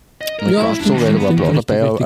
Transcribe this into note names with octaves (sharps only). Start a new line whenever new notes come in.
D#5
A#4
E4
D4
D#2
B3
D#3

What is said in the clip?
Nicht Ja, ganz stimmt, so, weil da war blau richtig, dabei, richtig.